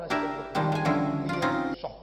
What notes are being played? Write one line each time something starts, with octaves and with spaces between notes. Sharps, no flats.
D4 E4 G4 A#4 D5 E5
D#3 F3 G3 G#3 G4
G#3 G#5
D3 E3 F3 G3 C#4 E4
F4 D5
C4 C#4 D#4 F4